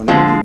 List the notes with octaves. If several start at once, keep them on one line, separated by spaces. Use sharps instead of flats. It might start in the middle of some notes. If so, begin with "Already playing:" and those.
D3 F3 G#3 C4 F4